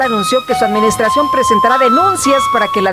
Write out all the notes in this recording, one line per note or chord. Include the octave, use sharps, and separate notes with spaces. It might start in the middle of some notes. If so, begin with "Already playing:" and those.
D#6
F#5
C6
C6
E6
C#6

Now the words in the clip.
anunció que su administración presentará denuncias para que la